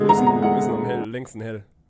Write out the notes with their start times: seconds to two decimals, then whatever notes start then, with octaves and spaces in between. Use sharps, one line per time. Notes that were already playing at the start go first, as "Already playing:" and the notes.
Already playing: D3 G#3
0.09 A#5
0.17 B3
0.27 A#5
0.42 G#3 F#5
0.68 G#3